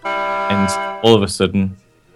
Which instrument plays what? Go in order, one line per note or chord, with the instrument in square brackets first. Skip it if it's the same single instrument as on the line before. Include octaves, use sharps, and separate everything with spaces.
[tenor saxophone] G3 [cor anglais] E4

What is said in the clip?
and all of a sudden,